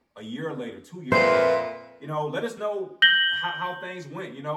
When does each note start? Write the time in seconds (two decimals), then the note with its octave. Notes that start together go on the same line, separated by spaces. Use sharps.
1.12 F2 A#2 B4 C5 E5
3.02 G6 A#6 F#7 G7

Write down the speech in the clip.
a year later, two years later, you know, let us know how, how things went, you know,